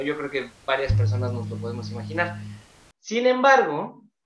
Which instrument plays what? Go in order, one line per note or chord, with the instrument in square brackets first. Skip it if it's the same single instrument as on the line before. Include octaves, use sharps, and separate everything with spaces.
[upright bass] G#2 E3